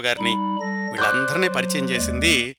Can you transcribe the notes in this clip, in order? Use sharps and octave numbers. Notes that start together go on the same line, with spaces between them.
G3 D#4 B5
G3 A4 A#6
C5 D5 D6 F#6 G6
F#3
D#2 G#3 D5